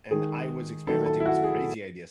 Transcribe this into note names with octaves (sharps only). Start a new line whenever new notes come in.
D#3 G#3 G#4
D#3 F#3 A3 A4
A4
E4
F#4
G#4